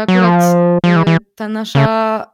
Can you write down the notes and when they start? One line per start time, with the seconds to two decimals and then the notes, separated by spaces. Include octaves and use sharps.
0.08 F#3
0.24 F3
0.84 F3
0.96 E3
1.07 E3
1.75 C#3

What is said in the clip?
akurat Y, ta nasza,